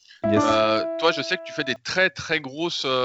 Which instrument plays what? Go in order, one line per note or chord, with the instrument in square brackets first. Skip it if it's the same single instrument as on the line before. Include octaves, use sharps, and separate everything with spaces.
[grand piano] E4
D4
E4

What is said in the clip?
toi, je sais que tu fais des très très grosses